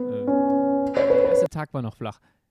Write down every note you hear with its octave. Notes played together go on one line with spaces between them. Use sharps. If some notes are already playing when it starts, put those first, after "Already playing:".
Already playing: B3
C#4
C#5
B4
B4